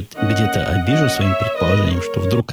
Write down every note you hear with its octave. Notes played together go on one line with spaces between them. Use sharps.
D#3 A#3 C#4 D#5 F#5
F#3 A#3 C#4 D#5 F#5
C#5 E5
D#3 G#3 B3 B4 D#5
A#4 C#5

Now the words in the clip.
где-то обижу своим предположением, что вдруг